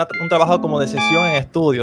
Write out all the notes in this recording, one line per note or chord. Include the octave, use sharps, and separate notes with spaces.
F6 C7
E2 A3 C4
G#5 D6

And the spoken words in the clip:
un, trabajo como de sesión en estudio.